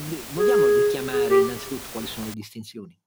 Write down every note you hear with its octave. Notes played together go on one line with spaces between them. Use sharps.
G#4
G#4
G4